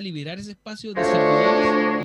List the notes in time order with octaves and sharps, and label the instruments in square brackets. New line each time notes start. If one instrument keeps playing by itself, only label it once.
[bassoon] D2 [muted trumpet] G#3 [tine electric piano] A3 F4 C5 [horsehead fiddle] D4 C#5